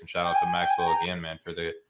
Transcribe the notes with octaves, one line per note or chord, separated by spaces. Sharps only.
G5
G#5
G5
G#5
G5
A#5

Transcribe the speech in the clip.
And shout out to Maxwell again, man, for the